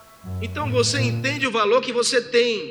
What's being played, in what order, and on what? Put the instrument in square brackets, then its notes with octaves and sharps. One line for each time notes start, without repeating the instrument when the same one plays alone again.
[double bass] F#2
A2
A#2